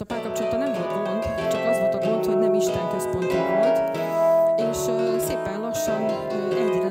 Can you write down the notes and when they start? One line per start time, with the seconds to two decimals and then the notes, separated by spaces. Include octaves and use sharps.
0.10 B2 F#3 A3 D5
0.37 D5 D#5
0.66 C#5
0.74 E3 G#3 B3 D5
0.90 C#5
1.05 C5
1.22 C#5
1.38 C3 F3 A3 D5
1.55 E5
2.02 D#3 F#3 A3
2.67 B2 G#3 B3
3.22 C5
3.30 C#3 E3 G3 A#3 B4
3.63 A#4
3.94 E3 G#3 B3 E4
4.59 D3 F#3 A3
4.99 F#4
5.07 F4
5.14 E4
5.22 E3 A3 D#4
5.75 D#4
5.86 C3 D#3 G3 E4
6.09 F4
6.30 F#4
6.51 E3 G#3 B3 C5
6.68 D#5